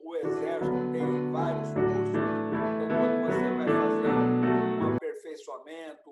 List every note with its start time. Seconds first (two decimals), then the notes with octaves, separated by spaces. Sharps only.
0.23 E3 D4 F#4 A4
0.61 D3 F#3 B3
1.00 D3 B3 D4 F#4
1.37 D3 A3 E4 A4
1.76 A2 F#3 D4 F#4
2.14 E3 A3 D4
2.52 E3 A3 E4
2.90 E3 B3 E4 A4
3.28 F#3 B3 F#4
3.66 E3 A3 D4 A4
4.04 B2 F#3 D4 A4
4.42 F#3 A3 F#4 A4
4.80 A2 E3 B3 F#4